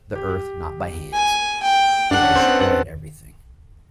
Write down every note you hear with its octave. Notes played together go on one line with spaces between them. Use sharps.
G4
G#5
G5
D4 F#5
C#4
C4
B3
B3